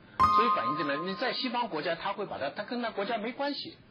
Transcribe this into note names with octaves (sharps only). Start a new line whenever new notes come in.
C6 D#6